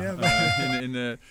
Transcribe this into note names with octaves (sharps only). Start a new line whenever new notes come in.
F5